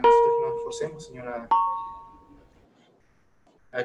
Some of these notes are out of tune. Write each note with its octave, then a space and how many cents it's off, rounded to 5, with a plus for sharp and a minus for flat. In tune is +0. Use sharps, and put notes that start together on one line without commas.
A#4 +0 A#5 +40
A#5 -25 C#6 +0